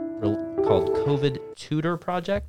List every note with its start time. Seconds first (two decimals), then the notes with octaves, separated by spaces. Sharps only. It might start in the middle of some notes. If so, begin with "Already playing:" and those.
Already playing: D4 E4
0.23 E4
0.58 G4
0.67 A4
0.74 G4
0.94 A4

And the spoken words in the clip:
re- called COVID Tutor Project.